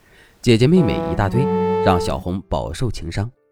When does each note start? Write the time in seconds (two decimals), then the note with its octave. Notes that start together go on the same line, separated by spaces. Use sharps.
0.76 G2 E3 F#3
1.35 A4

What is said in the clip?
姐姐妹妹一大堆，让小红饱受情伤。